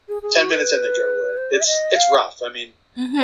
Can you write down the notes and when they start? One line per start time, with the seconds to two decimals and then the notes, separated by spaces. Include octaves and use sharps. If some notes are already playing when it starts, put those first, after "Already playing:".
0.08 G#4
0.22 G#4
0.37 F#4
0.51 B4
1.37 C5
1.52 D5
1.60 E5
1.66 D#5
1.95 F5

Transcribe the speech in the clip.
10 minutes in they drove away it's it's rough i mean Mhm.